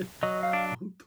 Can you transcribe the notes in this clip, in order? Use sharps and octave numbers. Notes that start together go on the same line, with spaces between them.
F#3 D#5
F5
D4